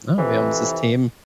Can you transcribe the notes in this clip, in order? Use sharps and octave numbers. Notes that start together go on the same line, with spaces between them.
F2 C3 E3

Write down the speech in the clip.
Wir haben ein System,